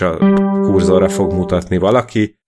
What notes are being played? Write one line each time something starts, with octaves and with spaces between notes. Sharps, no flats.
G3